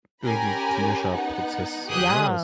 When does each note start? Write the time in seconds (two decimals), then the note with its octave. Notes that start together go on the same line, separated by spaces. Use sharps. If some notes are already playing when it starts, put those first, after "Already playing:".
0.22 C#4 G4 A#4 G#5 A#5 B5
1.12 B3 D#4 F#5
1.87 G4 G#4 D#6 F#6 G6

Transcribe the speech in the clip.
irgendwie ein klinischer Prozess. So, Ja.